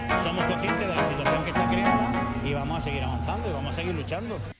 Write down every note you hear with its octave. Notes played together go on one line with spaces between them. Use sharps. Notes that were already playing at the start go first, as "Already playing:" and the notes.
Already playing: A#2
F#3 A#3 D#4 F#4
A#2 E3 A#3 E4
E3 A#3 E4
C#3 E3 G#3 D#4
C#3 E3 G#3 D#4
A#2 F#3 C#4 F#4
A#2
B2 F#3 C#4 F#4
F#3 C#4 G#4